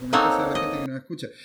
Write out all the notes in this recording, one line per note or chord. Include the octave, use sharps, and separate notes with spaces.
A#3 C4 D#4 A4 C#5 F#5
D#5